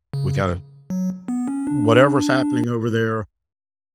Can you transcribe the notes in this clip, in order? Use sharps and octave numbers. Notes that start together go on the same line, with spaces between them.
C#3
F#3
B3
C#4
D4